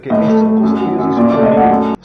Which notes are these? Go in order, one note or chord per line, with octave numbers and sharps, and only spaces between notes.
A2 D#5
A3
A3
F#2
F#3
F#2
A#2 D5
D5
A3
D#5
A3
F#5
F#2